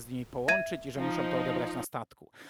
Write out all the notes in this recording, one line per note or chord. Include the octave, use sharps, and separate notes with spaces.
E5 G#6 D#7
F3 D#4